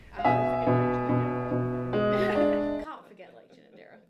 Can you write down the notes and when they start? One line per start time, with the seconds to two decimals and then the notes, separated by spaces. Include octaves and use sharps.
0.19 F5
0.25 B2 E5 G#5
0.67 B2
1.09 B2
1.51 B2
1.93 G#3
2.35 D4